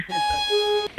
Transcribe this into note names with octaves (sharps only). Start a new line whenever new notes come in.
G#5
G#4